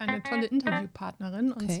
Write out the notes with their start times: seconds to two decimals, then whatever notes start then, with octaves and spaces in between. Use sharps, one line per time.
0.08 C4
0.25 C#4
0.67 D#4
0.72 C4 D4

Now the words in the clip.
eine tolle Interviewpartnerin und Okay.